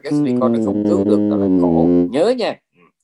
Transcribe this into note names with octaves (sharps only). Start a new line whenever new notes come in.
D3
B2
A#2
A2
G2
G#2
G#2
G2
G#2
G2
F#2
F2
E2
F2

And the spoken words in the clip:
cái silicon nó không cứu được, đó là khổ. Nhớ nha.